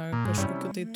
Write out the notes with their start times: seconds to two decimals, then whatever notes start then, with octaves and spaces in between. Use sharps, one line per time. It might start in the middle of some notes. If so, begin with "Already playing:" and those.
0.12 A#2
0.25 G#2
0.37 G2 C3 G3 C#4 E4